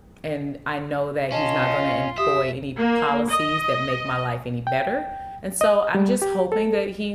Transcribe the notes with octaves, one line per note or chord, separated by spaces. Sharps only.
C#4 F4 D#5 A5 C6
F5
G4 E5 D#6
A#3
D#5
G5
D#5
G3
G4
A4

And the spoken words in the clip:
and I know that he's not going to employ any policies that make my life any better. And so I'm just hoping that he